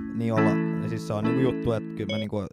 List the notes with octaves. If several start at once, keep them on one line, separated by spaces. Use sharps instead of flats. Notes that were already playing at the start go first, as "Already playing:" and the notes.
Already playing: A3 C#4 E4
E3 A3 C#4 E4 A4
E3 A3 C#4 E4 A4
C#5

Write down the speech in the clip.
Niin olla, siis se on niinku juttu, että kyllä mä niinku